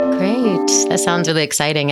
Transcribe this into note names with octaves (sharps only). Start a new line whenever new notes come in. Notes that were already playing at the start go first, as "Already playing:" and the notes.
Already playing: C4 F4 A4 D5
A#3 D4 G4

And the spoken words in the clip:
Great. That sounds really exciting.